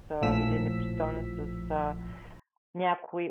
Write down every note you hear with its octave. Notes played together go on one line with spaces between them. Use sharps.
A#1 A2 F3 E6 B6